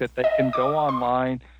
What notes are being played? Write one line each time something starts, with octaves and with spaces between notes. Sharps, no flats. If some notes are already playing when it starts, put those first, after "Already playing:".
D#5
D6
C6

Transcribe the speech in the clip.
that they can go online